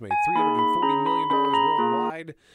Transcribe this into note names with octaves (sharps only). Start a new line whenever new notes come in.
G#5
A#3 D#4 G#4 B5
B5
C#4 G#4 A#5
B5
C#4 G#4 B5
B5
A#5
A#3 F4 G#4